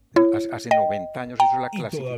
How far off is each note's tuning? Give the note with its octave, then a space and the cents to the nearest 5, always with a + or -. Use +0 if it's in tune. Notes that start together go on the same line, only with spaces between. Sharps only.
E4 +35 C#5 -5
D#5 +0 G5 -10
G5 +0 A#5 +0